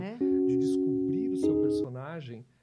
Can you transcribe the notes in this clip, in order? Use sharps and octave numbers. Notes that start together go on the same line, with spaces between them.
C#4 F#4
D#4 G#4